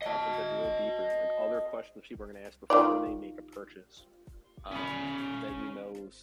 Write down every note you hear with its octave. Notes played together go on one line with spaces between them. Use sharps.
D#5 A5
D#3 F4 D5
C#4 B5